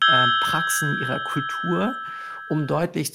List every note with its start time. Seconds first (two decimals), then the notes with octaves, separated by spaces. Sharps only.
0.02 E6 G6 G#6 G7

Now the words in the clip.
äh, Praxen, ihrer Kultur, um deutlich